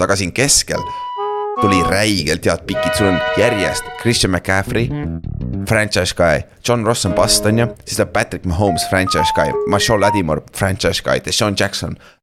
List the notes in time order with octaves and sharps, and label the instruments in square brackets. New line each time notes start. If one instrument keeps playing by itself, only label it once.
[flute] B5
[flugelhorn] G#4
[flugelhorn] B3 [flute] C#6
[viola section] A#4 F#5 B5 [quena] D#5
[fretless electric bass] B2
A1
D3
E2
D1
B1
G2
[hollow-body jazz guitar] G#3 D#4
[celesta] F5
D#6
A5
G#4
A#6
A#5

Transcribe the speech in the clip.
aga siin keskel tuli räigelt head pikid, sul on järjest Christian McCaffrey, franchise guy, John Ross on bust on ju, siis tuleb Patrick Mahomes, franchise guy, Marshall Ladimore, franchise guy, Deshaun Jackson.